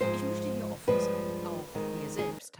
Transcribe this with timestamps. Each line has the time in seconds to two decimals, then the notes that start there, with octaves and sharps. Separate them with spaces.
0.01 G#2 F3 G#3 C5
0.87 G2 F3 G#3 B4
1.74 F2 D#3 G#3
2.19 G#4